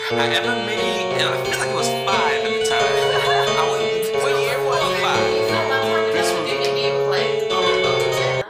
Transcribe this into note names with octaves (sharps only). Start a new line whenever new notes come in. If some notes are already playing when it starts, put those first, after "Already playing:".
Already playing: A4
A#2
A#3
F#3 A#4
C3
C3 C5
A#3
C5
A3 C#5
A3
F#5
F5
C#3 D#5
F#5
C#3
F5
A3 D#5
A3
C#3
C#3
C5
F#3 C#5
A2 C5
A2 A#4
A3
F3
C#3
C#3
A3
F#3 A4
A4
F#4
C3 A4
A#4
D#5
C3 C#5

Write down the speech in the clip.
However many, I feel like it was five at the time. I would, What year was it? Five. No, by the time we This got was- the DVD, it was like um up to ten.